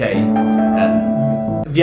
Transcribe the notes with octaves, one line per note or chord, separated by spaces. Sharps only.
A2 A3 D4
G5
E5
A2 E3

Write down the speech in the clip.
Eh, vi